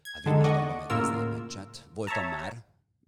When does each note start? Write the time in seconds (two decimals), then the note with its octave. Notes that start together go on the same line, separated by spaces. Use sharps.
0.05 G#6
0.26 D3 D#3 G#3 A4
0.44 D5 D#5 F#5 C#6
0.90 A2 C#3 A#3 F4 A#4 E6
2.07 C#5 E5 A5 A#5